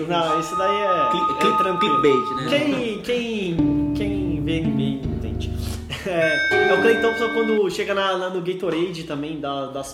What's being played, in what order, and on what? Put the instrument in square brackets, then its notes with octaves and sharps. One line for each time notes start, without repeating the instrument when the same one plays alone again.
[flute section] A5 D#6
[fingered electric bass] D1 C2 D3 D4
C#3 A3
D#1 G#1 D#2
[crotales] G6 C#7
[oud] G#3 F#4 G4
G2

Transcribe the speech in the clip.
Não, isso daí é, Cli- é cli- tranquilo. clickbait, né? Quem, quem, quem vê NBA entende. É, é o Clay Thompson quando chega na, lá no Gatorade também, dá, dá as